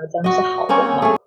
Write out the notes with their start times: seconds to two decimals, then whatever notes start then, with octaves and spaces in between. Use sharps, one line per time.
0.24 F#4 D#5
0.69 A#3 C4 C#4 C#5
1.02 A3 G#4